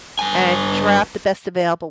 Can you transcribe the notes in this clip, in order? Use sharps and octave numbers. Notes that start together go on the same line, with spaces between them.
G2 G#5